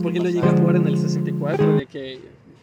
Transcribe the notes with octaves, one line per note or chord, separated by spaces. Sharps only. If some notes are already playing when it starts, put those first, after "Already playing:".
Already playing: F3 G#3
D3 F3 G#3 C5
G4
D#3 G#3 G#4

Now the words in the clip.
que Porque lo llegué a jugar en el 64 de que